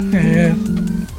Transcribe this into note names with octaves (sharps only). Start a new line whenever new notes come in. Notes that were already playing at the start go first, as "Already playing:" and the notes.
Already playing: G3
A3
F3